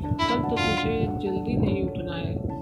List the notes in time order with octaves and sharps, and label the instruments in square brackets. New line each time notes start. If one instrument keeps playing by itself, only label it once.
[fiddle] E4
F4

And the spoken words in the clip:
कल तो तुझे जल्दी नहीं उठना है।